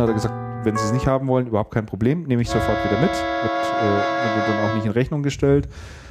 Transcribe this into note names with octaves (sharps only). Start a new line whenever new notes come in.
A#2 B3 G4
A4 C#5
E4 C#5 F5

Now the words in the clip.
Hat er gesagt, wenn Sie es nicht haben wollen, überhaupt kein Problem, nehme ich sofort wieder mit. Wird, äh, wird dann auch nicht in Rechnung gestellt.